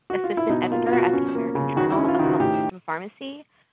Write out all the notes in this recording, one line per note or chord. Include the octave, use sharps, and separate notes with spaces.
F#4
F4
E4
B2 D#4
A#3 F4
F4
B2 F#4
C#4
A#3
C#3
D#3 F#4
E4
C#4
F4
D#3
F#4
A2 G4